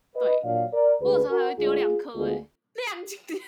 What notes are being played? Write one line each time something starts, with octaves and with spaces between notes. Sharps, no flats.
B4 D#5
A#2 F#3 D4 D5 F5
A#4 D5
D2 D3 G#3 D4 G#4 B4
F#4 A#4
D2 D3 G#3 D4 F4 G#4
D2 D3 G#3 B3 D4 F4 G#4